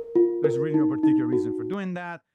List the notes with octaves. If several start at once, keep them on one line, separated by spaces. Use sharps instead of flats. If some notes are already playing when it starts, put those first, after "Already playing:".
Already playing: A#4
F4
A#4
D#4
D#4
F#4